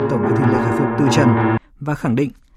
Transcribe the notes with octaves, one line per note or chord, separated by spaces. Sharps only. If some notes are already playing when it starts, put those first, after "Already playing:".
Already playing: A#2 C#3
A2 C3
A2
A#2
A#2
A2
A2